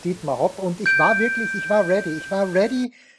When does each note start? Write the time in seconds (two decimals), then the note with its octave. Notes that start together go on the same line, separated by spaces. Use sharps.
0.86 G6 D7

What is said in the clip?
Dietmar Hopp und ich war wirklich, ich war ready, ich war ready,